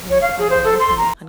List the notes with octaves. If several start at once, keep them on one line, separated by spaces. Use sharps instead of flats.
C#5
F5
G#4
C5
A4
C6
A#5